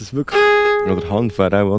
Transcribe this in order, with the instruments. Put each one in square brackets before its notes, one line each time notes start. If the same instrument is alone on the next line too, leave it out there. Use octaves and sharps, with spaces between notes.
[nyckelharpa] G#4